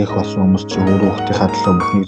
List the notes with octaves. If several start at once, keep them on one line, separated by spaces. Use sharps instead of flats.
G#2 G#3 C#4 D#5
G#2 F#3 A#3 C#5
D#5
D#5
F#5
G#2 F#3 A#3 G#5
A#5
D#6
C#6